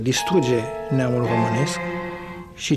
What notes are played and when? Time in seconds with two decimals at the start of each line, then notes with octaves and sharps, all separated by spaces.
0.17 A#3 A4 E5 G#5 A#5
1.26 F3 F#3 C5 G#5 A5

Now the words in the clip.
distruge neamul românesc și